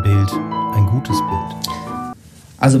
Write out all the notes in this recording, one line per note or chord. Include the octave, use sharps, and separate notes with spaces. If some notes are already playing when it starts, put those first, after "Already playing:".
Already playing: A2 E3 E6
D6
A2 E3 C6
B5
A2 E3 B5
A5
C6
B2 D6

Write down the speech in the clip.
Bild ein gutes Bild? Also